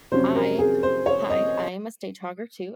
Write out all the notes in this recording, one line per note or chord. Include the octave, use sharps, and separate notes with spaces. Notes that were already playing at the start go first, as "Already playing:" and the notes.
F2 C3 F#3 C#4 C5
A#4
G#4
C5
C#5
D#5